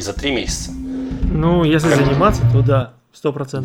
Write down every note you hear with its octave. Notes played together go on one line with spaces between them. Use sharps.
C4
C4
A#3
G3
G#3
D#3
G#2
A#2
C3
D3
G#2
A#2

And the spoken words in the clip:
за три месяца. Ну, если как заниматься, то да, сто процентов.